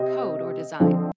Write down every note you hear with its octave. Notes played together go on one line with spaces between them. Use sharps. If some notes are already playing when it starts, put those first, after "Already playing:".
Already playing: C3 C4 D#5
D3 F3 C4